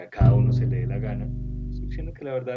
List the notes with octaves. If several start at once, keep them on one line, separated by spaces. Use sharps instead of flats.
G1 B2